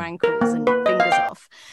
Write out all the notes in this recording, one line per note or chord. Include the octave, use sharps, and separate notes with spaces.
A#4
A#3
B4
D#5
F5
G5